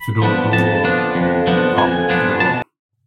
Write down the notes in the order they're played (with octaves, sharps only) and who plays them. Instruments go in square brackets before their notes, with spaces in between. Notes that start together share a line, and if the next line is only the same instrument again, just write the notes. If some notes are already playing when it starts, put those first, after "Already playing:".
Already playing: [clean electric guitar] B5
F3 B3 D4
F2 A5
F3 B3 D4
F2
F3 B3 D4
F2 G#5
F3 B3 D4
B2 A5